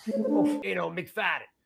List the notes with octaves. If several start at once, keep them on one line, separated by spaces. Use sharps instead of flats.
A3
C#5
A3
C5
D4